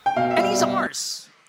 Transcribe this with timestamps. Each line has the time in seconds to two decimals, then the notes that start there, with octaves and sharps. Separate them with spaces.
0.06 G5
0.16 B2 F5
0.31 E5
0.38 G3
0.59 B2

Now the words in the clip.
And he's ours.